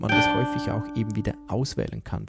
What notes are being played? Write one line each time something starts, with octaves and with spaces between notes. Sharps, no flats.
D4 G5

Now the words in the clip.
man das häufig auch eben wieder auswählen kann.